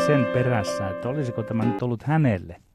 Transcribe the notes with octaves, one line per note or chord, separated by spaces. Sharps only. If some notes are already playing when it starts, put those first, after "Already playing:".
Already playing: F3 C4 F4 C5 D5
D5
G3 D4 G#4